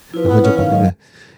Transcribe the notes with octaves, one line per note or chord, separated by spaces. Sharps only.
F3 E4 B4
B3
C#4
D#3 F5
F#3 D#5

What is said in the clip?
然后就把那个，